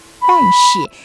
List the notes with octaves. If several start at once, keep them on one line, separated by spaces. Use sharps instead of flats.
B5